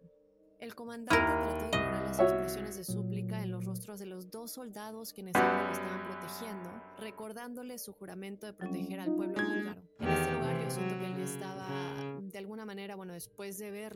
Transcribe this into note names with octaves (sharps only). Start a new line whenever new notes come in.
D#2 E4 A#4 F6 D#7
C2 D#5
F#4 C#5 E5
A#2 F#3
F#2 F#3 G3 B3 F#4
F2 F#3 G3 C#4
D#4 F4
G#3 A#3 D4 F4 G#6
E2 D#3 G4
C3 E3
F#3
C#3
C#3